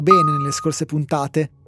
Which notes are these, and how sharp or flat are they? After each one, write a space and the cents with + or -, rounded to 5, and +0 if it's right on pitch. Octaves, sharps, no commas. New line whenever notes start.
D#6 -5